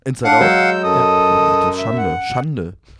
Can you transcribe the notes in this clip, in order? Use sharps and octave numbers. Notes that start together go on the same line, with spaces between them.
D4 F5 F#5 F#6
F#3 G#3 E6 G6
F#2 A4 D#5 D#6
E5
F#5